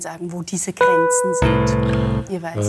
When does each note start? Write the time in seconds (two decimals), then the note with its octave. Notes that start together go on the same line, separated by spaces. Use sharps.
0.81 B4
1.42 C2 A2